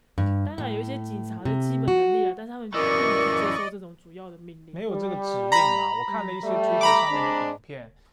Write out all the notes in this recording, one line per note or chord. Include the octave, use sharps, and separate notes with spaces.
G2
A2
C3
F#4
F#2 E3 A#4 D5 D#5 C#6
G3
A#5 B5
G3 A3
A#5 B5 D6
G#3 C4 D4